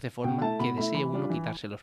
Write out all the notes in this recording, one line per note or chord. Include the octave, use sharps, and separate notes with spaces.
B2 G5
A3 E4 A5
B2 B5
A3 E4 B5
E3 B5
G3 D4 F4
E3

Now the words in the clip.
de forma que desee uno quitárselos